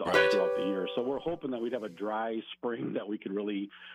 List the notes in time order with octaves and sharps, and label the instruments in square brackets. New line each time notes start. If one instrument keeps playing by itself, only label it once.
[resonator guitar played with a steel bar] G4 B4 C#5